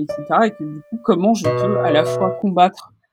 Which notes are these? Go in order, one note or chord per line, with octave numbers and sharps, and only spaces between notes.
D5
B2 D#5
D#5
D#5
D5
E5
E5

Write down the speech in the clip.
etc. Et que du coup, comment je peux à la fois combattre